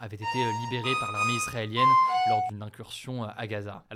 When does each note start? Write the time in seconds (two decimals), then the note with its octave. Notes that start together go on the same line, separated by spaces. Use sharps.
0.23 A#5
0.85 D#6
1.15 D#6
1.77 C6
2.08 F#5